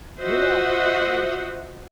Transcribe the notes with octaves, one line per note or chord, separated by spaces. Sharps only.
F4 F#4 C5 D#5 E5 F#5